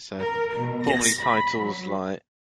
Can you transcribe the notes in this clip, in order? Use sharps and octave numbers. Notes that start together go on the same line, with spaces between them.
A#4
B2
A#6
B5
F#3